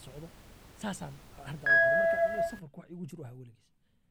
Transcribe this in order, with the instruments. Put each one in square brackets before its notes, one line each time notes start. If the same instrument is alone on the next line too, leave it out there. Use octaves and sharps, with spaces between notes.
[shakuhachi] E5 [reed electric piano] G#6